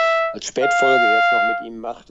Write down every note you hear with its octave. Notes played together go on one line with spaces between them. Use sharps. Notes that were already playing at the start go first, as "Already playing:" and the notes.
Already playing: E5
F5